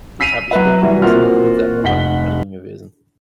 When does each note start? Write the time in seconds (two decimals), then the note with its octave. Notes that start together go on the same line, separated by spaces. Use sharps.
0.20 E6 B6 C7 D#7 F7
0.51 F#3 E4 B4 E5
0.82 E3 G3 E4 F#4 B4
1.02 E3 A#3 C4 F4 F#4 F6
1.84 F1 F#5 B6 G7